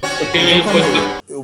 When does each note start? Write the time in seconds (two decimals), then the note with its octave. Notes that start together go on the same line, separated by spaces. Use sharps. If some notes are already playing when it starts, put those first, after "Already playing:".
0.03 C#4 F#4 C#5
0.33 C#3 D#4
0.67 G#3 A#3 C#4
0.82 G2 B3 C#5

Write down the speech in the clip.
Eu tenho então, aí coisa. Aí.